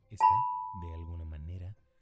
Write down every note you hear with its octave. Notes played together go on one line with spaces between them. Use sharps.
A5 B5